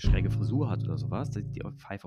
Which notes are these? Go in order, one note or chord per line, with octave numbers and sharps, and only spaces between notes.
A1 C#3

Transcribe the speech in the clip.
schräge Frisur hat oder sowas. Die pfeife